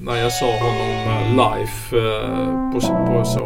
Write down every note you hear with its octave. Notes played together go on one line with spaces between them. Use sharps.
C#5 D#5 F#5
G4 A#5
A2 D4
C4
B2 F#3 A3 E4